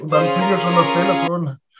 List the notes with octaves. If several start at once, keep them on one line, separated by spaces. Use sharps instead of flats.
C#4 F4 G#4 C5
A#4
A#4